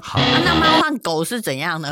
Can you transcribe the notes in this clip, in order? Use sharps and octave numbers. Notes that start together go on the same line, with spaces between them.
C#3 B3
D#2
B3 D#4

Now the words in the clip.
好啊，那猫和狗是怎样呢？